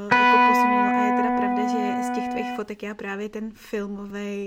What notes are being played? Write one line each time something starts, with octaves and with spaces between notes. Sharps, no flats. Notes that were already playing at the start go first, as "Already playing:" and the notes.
B3 B4